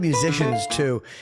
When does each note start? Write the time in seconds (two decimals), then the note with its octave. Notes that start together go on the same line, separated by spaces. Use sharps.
0.13 B4
0.28 D3
0.40 A3
0.52 F5
0.70 A#2